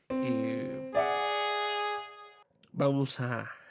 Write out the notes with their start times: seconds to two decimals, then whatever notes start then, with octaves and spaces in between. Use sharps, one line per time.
0.10 C4
0.95 G#4 D5 E5 F#5